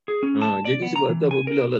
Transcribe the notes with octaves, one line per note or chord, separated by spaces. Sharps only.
G#4
C#4
A5
D5
B3
A#5
E3
G#5
A#4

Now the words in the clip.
Ha, jadi sebab tu apabila Allah